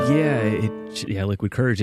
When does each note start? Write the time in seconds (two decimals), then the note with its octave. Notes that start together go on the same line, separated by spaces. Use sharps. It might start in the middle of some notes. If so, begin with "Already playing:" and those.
Already playing: A3 D5
0.09 D#4
0.24 A3
0.39 A3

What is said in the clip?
yeah, it yeah, liquid courage.